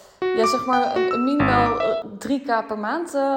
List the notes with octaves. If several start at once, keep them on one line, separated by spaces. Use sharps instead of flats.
F#4
D6
G5
F#4
E6
G#1
D6
E5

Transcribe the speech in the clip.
ja, zeg maar minimaal 3k eh, per maand uh,